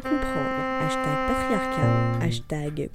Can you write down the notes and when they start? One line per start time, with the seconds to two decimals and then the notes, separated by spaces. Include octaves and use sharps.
0.05 C4
1.82 A#2